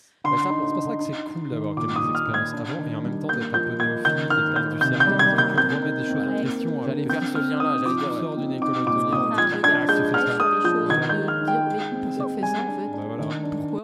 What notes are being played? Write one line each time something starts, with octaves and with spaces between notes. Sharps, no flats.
D3 C6
D#4
D#4
D#4
D#4
D#3
A#2 D6
D#6
A#2
F6
A#2
G#6
D4
D#3
G3
A#3 G6
F3 G6
A#3 G#6
D#3 G6
D#3 F6
D#3 G6
C3 G6
G6
G3
G#6
A#3
G6
C4 G6
D#4
C4
A#3
A#3
D3
C4 G6
C4 F6
D#4 D#6
F3 D6
D#4
C4
D#4 D6
A#2 D6
A#2 D#6
F3 G#6
D4 G#6
G#3 G6
D4 F6
D4 D#6
F3 G6
D#3 G#6
G6
G#3
F6
D#4
G5
G#3
C4
G#3
G3 G#5
D4
D4
D#3
D4